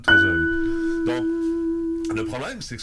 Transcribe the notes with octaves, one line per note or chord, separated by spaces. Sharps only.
E4 F#6